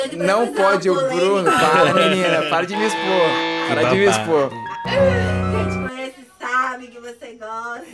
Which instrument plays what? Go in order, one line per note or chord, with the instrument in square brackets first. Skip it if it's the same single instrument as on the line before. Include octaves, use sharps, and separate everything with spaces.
[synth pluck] E6
[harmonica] E3 A5
[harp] A#5
G#6
B1
F#2
F#6
D#5
E6
G4
D7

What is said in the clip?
Não pode o Bruno. Para, menina. Para de me expor. Para de me expor. Sabe que você gosta.